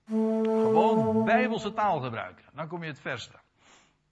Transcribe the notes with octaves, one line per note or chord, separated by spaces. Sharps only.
A3